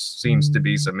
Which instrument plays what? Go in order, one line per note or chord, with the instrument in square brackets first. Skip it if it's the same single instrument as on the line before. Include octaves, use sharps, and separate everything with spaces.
[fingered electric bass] D3